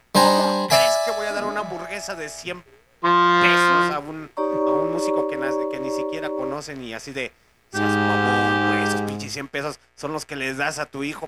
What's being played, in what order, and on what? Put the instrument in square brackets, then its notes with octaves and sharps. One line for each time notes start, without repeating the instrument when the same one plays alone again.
[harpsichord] G3 D4 C5 G#5 A#5
D5 E5 G#5 B5
[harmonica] F3 C6
[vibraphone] D#4 G4 C#5 D5 A#5 C#6
[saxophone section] G#2 [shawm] G4